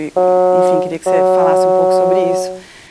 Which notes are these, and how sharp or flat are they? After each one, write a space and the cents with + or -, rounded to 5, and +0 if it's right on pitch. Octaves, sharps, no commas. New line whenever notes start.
F#3 -25
F#3 +5